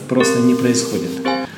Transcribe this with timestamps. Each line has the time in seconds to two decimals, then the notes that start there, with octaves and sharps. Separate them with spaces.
0.20 C4 G4 A#4
1.25 C4 G4 C5 F5 G#5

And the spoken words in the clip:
просто не происходит.